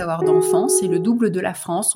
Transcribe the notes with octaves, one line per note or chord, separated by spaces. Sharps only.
F#4 G#4